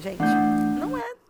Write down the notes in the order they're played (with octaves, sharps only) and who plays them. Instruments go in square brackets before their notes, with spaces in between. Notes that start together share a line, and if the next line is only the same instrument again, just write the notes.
[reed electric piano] E3 A3 G6 [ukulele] D4 F#5